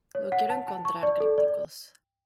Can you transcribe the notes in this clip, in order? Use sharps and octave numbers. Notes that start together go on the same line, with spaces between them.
C#5
F#5
A5
A5
C#6
D5
A4
D5